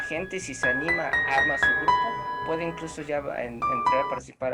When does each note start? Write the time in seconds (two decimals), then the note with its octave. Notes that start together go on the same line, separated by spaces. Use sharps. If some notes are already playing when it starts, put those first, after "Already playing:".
Already playing: G#6
0.63 G#6
0.88 B6
1.13 A#6
1.38 A#6
1.63 G#6
1.88 B5
3.62 D6
3.86 B5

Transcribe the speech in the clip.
gente si se anima, arma su grupo, puede incluso ya entrar a participar